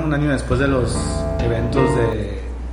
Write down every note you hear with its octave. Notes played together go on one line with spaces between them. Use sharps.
D#1 F2
D2
C2 F2 B2
C#3 C#4 D4 F4 A#4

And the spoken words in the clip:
Un año después de los eventos de